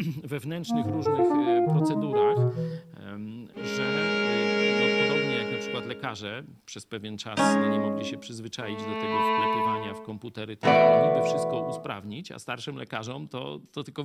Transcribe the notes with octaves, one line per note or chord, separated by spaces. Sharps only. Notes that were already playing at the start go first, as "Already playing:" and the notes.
A#3
G#2
A4
F4
D4
F4
D#3
D#4
G#3
G#4
B2
E3
G#3 C#4 A#4
G#3 C#4 D#4
A3
B5
B2 E3 A3 B3 D5